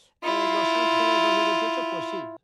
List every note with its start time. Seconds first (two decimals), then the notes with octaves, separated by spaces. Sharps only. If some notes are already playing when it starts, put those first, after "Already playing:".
0.24 E4 F4